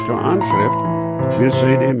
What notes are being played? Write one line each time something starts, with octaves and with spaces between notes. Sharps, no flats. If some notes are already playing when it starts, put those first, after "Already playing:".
Already playing: A2 C6
A2
A#5
E3 B5
E3
C3
C3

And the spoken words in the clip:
te aanschrift wil zij dem